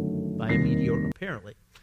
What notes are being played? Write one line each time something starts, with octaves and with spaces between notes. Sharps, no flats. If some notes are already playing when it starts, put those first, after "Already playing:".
Already playing: G1 F#2 D#3 F#3 A3
F1 D#2 D#3 G3 A#3 A#6 C7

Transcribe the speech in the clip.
by a meteor, apparently.